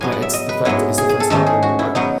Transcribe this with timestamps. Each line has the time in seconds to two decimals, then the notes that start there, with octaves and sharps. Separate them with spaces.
0.01 A2 F#3 B3 G#5
0.12 F#5
0.22 E5
0.33 D#5
0.49 B4
0.65 G#2 F#3 B3 E4
0.98 G#4
1.09 G#4
1.20 A4
1.30 G#2 D#3 A3 C#4 A4
1.46 G#4
1.62 F#4
1.79 E4
1.95 B2 F#3 B3 D#4